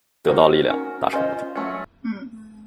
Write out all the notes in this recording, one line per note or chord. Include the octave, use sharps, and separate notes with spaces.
D#3 A#3 D#4 F#4 C5
C#4 F#4 A#4
C#4 F4 C5 D#5
F#3 A3 C#4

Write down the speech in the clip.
得到力量，达成目的。嗯